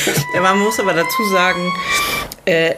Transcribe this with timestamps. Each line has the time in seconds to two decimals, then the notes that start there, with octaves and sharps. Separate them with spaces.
0.18 B5
1.02 C6
1.45 C#6
1.88 D6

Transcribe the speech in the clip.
Ja, man muss aber dazu sagen, äh,